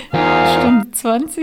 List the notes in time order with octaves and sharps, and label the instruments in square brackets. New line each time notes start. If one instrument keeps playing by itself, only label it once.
[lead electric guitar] E2 [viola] D#4 F5 [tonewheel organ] F4 A#4 C5 [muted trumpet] G#5